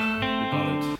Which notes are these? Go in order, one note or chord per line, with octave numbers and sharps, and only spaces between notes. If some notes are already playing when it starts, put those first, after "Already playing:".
Already playing: A3 A4
C4
D3